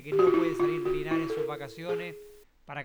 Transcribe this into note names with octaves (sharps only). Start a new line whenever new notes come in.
G4
F#4
F4
E4
F4
F#4
E4
A4
A#4
G#4